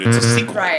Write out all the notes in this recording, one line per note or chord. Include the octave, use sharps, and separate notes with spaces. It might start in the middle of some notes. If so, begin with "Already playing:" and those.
A#2
A#2